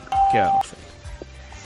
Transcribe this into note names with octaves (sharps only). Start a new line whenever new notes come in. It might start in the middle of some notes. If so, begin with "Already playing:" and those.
G5